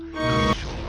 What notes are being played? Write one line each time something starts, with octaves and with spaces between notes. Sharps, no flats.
C#2 B2 A#3 D#4 C#6